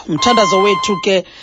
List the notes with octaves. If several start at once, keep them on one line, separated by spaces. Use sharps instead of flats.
C6